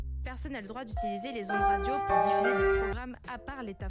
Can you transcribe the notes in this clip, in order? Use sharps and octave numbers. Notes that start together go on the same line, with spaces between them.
F5
G4 G5
G3 D#5 G#5 C#6
G4 F5 G6